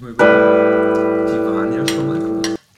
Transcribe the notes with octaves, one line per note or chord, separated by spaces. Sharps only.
A2 G3 B4